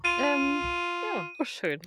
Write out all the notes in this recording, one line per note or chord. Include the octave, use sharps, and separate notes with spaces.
F4 D#7